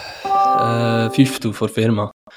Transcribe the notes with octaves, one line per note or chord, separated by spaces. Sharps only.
G4
D5
C4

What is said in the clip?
äh, Fünftel von der Firma.